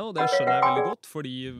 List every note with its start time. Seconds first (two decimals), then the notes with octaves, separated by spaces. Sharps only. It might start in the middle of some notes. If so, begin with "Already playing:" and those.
0.18 A#4 B4 D#5 F#5 B5
0.32 C#5 F5
0.47 B4 E5 F#5
0.62 G5 G#5 B5 C6 D6 E6
0.76 G#4 D5